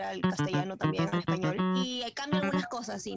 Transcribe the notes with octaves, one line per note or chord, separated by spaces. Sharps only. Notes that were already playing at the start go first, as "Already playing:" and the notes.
F#3
D3
D3
D#3
E3
F3
E3
D#3
F#3
F#3
G3
F#3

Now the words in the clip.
al castellano también, al español. Y cambia algunas cosas, ¿sí?